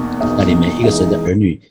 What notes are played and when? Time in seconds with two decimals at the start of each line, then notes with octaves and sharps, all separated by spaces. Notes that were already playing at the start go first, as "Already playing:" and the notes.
Already playing: E2 B2 A#3 D#4
0.21 E2 B2 A#3 D#4
0.84 E3 G#3 D#4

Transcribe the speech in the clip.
带领每一个神的儿女。